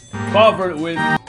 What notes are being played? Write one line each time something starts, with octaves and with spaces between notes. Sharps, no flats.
G#2 G3 A#3
D#3 G3 A#3 G5 A#5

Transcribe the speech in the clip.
covered with